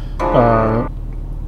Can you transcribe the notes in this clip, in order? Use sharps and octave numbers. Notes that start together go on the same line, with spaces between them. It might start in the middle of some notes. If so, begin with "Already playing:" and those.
E3 F3 G#3 D4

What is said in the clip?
Uh,